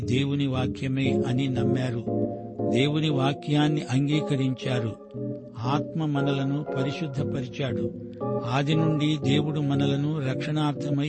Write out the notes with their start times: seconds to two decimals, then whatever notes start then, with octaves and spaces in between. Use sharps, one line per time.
0.02 F#2 D3 G#3
0.54 F#2 D3 G#3
1.04 G#2 F3 G#3 C#4 F4
1.55 G#2 F3 G#3 C#4 F4
2.06 A2 G#3 B3 D4 F4
2.59 A2 G#3 B3 D4 F4
3.09 F3 B3 F4
3.60 F3 B3 F4
4.12 G#3 C#4 G#4 D5
4.62 G#3 C#4 G#4 D5
5.14 B2 G#3 D4
5.64 B2 G#3 D4
6.16 F#3 C#4 G#4 B4 F5
6.66 F#3 C#4 G#4 B4 F5
7.18 G#2 F3 B3
7.69 G#2 F3 B3
8.21 B2 G#3 C#4 G#4 D5
8.71 B2 G#3 C#4 G#4 D5
9.22 G#2 F3 G#3 C#4 F#4
9.74 G#2 F3 G#3 C#4 F#4
10.25 C#3 F3 B3 D4
10.75 C#3 F3 B3 D4